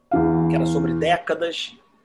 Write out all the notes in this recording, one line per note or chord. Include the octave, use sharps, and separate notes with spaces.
E2 E3 F5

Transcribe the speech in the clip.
que era sobre décadas.